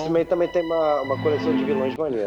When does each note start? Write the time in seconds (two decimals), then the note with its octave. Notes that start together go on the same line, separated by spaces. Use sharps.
0.20 B5
1.01 A2 F3 A3 C4
1.41 A5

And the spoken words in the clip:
X-Men também tem uma, uma coleção de vilões maneiros.